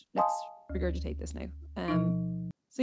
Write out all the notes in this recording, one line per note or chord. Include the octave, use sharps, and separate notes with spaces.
D#5 F5 G#5 A5 C6 D#6
D2
B2 F3 D#4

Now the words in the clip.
Let's regurgitate this now. Um, so